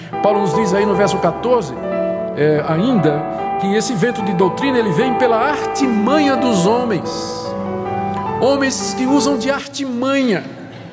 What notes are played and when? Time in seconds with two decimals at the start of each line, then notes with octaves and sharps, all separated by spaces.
0.13 E3 G4 G5
0.33 A4 A5
0.53 D2 B4 B5
0.74 A4 A5
0.94 C#3 G4 G5
1.35 E3
1.76 F#3 E5
1.83 D5
1.92 E4 E5
2.16 A2
2.57 A1
2.78 C#5
2.90 F#5
2.97 A1 E4 E5
3.18 E4 E5
3.38 E3 G4 G5
3.79 A1
4.08 G5
4.19 A2 A4 A5
4.39 B4 B5
4.60 A1 A4 A5
4.80 A4 A5
5.01 A1 G4 G5
5.21 A4 A5
5.41 A1 A4 A5
5.62 G4 G5
5.82 G3 G4 G5
6.10 G4 G5
6.23 G2
6.33 D5
6.36 E4 E5
6.56 B4
6.64 A1 C#5
7.04 A1 B4
7.45 G2 C#5
7.66 F#4 F#5
7.85 G2 G4 G5
8.17 B5
8.26 C#2 A4 A5
8.67 G3
8.80 G4 G5
9.08 C#2 A4 A5